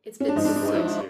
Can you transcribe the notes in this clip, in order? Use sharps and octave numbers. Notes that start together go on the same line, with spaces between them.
C#4
D4
G#2 F3 D#4
D4
D4
D#4
F3 E4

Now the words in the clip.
It's been The blanks so.